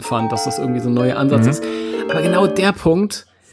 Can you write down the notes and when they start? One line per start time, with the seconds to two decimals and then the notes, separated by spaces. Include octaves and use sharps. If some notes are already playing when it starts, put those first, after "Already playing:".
0.04 D4 A4 A#5
0.20 G5
0.35 D4 A4 F5
0.68 D4 G4
0.98 D4 G4 D5
1.31 A#3 E4 A4
1.62 A#3 E4 A4
1.93 A3 D4 G4 A#4
2.09 C#5
2.25 A3 D4 G4 D5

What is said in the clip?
fand, dass das irgendwie so ein neuer Ansatz mhm. ist. Aber genau der Punkt,